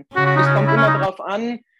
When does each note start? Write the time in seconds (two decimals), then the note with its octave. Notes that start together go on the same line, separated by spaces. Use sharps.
0.15 C#3 F#4
0.26 F#4
0.36 D#4
0.46 C#4
0.67 E4
0.77 C#4
0.87 D#4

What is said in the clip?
Und es kommt immer darauf an,